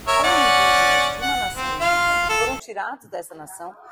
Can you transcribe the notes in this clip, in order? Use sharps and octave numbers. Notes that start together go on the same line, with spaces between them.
A#4 C#5 E5
C#4 D5 F#5
F#5
C4
F4 F5
A4